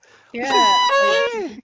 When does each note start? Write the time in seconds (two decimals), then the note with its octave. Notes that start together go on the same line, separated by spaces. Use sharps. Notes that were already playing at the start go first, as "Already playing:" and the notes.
0.52 B5
0.92 C#5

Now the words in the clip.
Yeah. Like, eh,